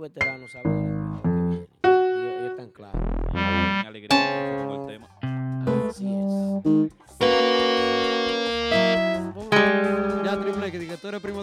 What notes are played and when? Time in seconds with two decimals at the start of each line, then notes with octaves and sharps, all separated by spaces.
0.21 C7
0.65 G#1
1.24 F2
1.84 F#4
2.94 E1
3.34 F2 G3
4.11 C#3 C4 C#4 A5
5.23 C3
5.67 G#3 A3 B4
5.98 G3
6.65 D#3 G#3
7.21 C#4 F#4 A#4 B4 F5
8.71 F#3 E4 D#5 E5
9.52 G3 G#3